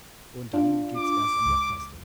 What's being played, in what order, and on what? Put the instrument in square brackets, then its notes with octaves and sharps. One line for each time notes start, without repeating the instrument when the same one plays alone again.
[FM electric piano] D4 F4
[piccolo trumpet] D6
[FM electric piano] C#2